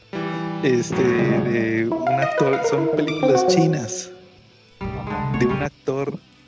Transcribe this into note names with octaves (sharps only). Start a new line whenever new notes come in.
E3 G3
E2 A2 F#3 F#4
C#3 G3 G#3
E4
F5
D#5
B4
F5
A#4
E4
D#3
D6
C4
F#4
F#3
A2 D#3 G3
D2
D3 G#3
C3
A3 C#5
D#1 G3 C#4